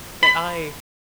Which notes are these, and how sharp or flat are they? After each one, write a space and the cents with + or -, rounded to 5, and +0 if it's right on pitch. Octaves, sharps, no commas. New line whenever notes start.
B5 +30